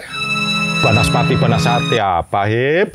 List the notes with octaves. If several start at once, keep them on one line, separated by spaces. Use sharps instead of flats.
C#3 E3 G#3 E6
D#6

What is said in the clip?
Banaspati, banasati apa, Hip?